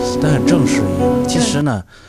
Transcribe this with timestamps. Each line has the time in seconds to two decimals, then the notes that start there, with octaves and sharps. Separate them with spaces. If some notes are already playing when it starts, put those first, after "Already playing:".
Already playing: F#2 B3
0.14 C#3
0.20 C#4
0.33 F#2
0.46 D4
0.53 C#3
0.72 F#2 C#4
0.92 C#3
0.99 B3
1.12 F#2
1.25 B3
1.31 C#3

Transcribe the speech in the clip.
得很正式一样。其实呢，